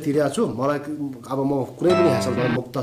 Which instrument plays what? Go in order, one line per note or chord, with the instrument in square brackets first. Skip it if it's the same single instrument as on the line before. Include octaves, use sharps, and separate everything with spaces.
[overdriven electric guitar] G2 [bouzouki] E5
[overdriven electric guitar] C3 D#3